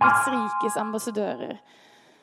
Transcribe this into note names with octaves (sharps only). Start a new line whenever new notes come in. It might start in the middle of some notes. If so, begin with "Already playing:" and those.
G#5 C6 D6 F6